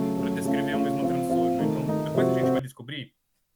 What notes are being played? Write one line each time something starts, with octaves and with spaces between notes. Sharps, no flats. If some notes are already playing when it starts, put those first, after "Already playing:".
Already playing: C#3 F#3 A3
C#3 F#3 A3
C#3 A3 C#4 F4
C#3 A3 C#4 F4
F3 C4 F4
F3 C4 F4
D#3 A3 D#4
D#3 A3 D#4
C3 F3 C4 F#4
C4 F#4